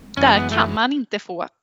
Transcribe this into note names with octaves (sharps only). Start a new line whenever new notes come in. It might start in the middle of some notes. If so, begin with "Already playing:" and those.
F#2 E3 G#3 C#4
B3
A3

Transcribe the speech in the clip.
där kan man inte få